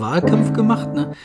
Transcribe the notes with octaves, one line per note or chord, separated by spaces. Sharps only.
D3 G#3 C4 D#4